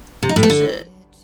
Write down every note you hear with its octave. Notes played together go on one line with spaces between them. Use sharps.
C3
D#4
A2
A3
D3